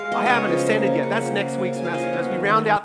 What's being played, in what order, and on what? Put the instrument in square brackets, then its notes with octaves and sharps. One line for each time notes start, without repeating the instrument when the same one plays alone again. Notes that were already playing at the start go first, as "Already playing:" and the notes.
Already playing: [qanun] G#3 F5
B3 D#5
C#3 C#5 D#5
F3
A#3
C#3
C#3 F#5
F3
A#3
C#3
C#3 G#5
F5
F3 D#5
C#5
B3 B4
D#3
D#3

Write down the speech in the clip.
I haven't ascended yet. That's next week's message. As we round out